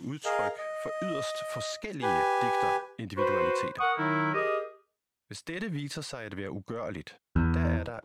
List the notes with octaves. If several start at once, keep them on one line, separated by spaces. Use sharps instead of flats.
G#4 A#4 D#5 F5
D#5
G4 B4 G#5
F#4 B4 C5
A#4 F#5 C#6 D#6
D#3 F#3 D#4 E4 A#4
G4 G#4 A#4 D#5
E2